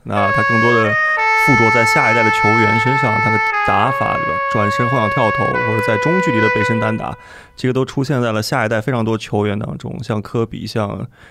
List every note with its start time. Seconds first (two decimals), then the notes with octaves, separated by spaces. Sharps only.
0.17 C#5
0.84 D#5
1.17 A4
2.85 A4
3.53 G#4
3.86 C#5
5.54 B4